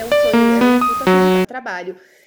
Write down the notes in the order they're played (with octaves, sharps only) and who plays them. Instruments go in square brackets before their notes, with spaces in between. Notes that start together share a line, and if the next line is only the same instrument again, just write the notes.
[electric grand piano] D5
A#3
B3
D#6
F#3